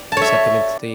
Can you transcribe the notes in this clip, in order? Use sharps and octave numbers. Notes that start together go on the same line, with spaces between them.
C#5 E5 A5